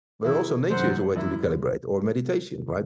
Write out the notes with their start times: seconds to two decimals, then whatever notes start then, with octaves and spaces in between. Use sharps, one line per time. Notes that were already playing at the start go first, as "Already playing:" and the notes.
0.24 E2 E4
0.70 F#2 C5 F#5
0.79 G#2
0.86 F#2
1.16 F#2 E4